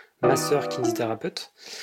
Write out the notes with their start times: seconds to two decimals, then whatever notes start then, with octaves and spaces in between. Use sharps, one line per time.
0.23 D#3 B3 F4 F#4 D5 D#6
0.83 E4 F4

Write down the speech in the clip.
masseur kinésithérapeute.